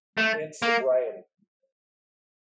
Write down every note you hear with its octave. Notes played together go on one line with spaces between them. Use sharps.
A3
A#3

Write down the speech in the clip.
in sobriety.